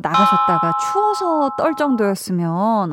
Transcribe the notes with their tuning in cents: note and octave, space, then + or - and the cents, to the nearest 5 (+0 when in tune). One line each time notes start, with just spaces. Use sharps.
G#5 +0 C6 +5 E6 +0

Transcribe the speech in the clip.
나가셨다가 추워서 떨 정도였으면,